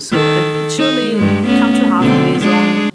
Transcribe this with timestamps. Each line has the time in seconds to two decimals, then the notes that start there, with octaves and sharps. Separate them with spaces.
0.11 D#3 A4
0.78 D#4
1.16 G2 G#3
1.46 A3 B3 C#4
1.98 B2 D3 C4
2.40 G#3 D4 G#4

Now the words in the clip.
So uh, surely come to Hafenlesung.